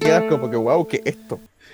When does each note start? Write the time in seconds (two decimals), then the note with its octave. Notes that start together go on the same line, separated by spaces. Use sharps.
0.01 A3 A4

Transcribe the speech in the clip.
quedas como que, wow, ¿qué es esto?